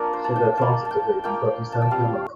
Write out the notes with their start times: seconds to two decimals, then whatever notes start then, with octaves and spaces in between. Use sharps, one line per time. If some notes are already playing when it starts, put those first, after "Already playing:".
Already playing: A#3 D4 F4 A#4
0.13 C5
0.24 A5
0.36 G5
0.57 A#3 F4 A5
0.85 A5
0.91 G5
1.24 A#3 F4 G5
1.72 A5
1.82 G5
1.91 G3 C4 F4 F5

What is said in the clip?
现在庄子这个已经到第三篇了，